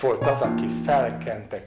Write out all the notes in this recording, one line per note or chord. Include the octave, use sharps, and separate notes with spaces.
B2 C#5 G#5 A#5
D#2 E3 D4 F4